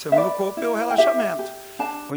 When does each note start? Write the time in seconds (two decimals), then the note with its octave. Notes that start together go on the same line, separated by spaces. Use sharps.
0.12 E5
0.16 B4 D5
0.57 E4
0.91 G5
0.98 G4 E5
1.39 G4
1.79 D4 A5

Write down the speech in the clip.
temos no corpo, e o relaxamento. O